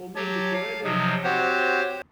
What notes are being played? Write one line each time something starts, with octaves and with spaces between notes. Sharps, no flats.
F#3 G4 C#5 A5
F5
C3 F3 F#3 D#4
C4 F#4 G4 C5 C#5